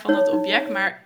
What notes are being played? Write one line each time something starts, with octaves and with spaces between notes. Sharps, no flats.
D#4 C#5
D#4
C#5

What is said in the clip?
van dat object, maar